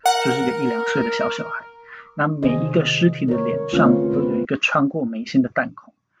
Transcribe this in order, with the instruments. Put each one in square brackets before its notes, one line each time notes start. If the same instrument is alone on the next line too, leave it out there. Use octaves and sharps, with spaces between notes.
[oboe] A#4 [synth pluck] F#5
[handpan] C3 D#3 G#4 C5 D#5
A#4 C#5
D3 A3 C4 C#4 F4 B4
G3 G#3 B3 C4 B4